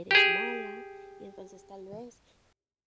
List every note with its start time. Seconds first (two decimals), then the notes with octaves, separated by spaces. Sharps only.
0.11 G4 G#4